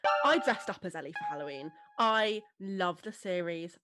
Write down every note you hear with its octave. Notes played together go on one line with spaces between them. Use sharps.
D5 G5 A5 E6 F6
G#5